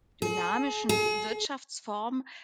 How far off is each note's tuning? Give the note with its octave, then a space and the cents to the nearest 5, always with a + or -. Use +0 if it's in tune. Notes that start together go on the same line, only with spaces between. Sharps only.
G#4 +40
G#4 +40